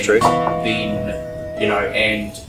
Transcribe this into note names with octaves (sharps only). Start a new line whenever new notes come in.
E3 B3 B4 D#5 F5 C#6
G#4 E5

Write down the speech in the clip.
true. Then you know, and